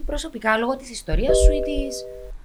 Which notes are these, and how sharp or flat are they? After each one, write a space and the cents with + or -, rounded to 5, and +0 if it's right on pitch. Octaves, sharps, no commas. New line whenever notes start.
G4 +0 B4 +0 D#5 +0